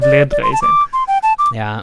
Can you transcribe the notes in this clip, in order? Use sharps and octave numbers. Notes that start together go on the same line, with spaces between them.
D5
D5
C6
A5
D6
C6
G5
A5
D6